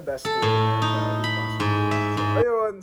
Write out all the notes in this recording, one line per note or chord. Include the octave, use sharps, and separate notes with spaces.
A4
A2
D#4
B5
G#2
E5
G#2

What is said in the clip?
best way that uh, we possibly can. So, ayun,